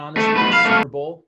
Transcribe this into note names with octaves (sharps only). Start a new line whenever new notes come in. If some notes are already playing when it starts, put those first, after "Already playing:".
A3
B1 B4
F5
A3 A#3